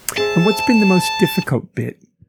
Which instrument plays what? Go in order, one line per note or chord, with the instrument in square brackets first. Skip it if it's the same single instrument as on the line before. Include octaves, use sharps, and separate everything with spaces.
[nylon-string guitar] G#4 C5 E5 [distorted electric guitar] A5